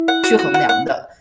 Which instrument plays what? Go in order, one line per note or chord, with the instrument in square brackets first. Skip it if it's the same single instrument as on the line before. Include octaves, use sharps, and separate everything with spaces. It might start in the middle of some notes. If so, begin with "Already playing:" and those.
Already playing: [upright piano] E4
[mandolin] F#5
F#4
F#4
F#5
F#5